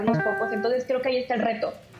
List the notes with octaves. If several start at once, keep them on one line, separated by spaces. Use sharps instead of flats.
A#3
D#3
G4